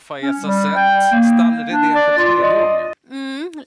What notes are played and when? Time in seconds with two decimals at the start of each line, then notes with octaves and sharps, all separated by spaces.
0.22 C#4
0.39 G3
0.76 G5
1.12 A#3
1.70 D4
1.95 D5
2.18 F4
2.42 D#5